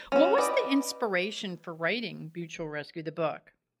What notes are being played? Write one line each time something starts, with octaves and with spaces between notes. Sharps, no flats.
C#4 F#4
B4 D5 D#5 G5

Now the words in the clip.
What was the inspiration for writing Mutual Rescue, the book?